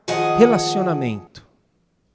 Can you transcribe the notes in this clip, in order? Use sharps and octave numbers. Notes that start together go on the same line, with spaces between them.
D#3 F3 G#4 D#5 F#5 G#5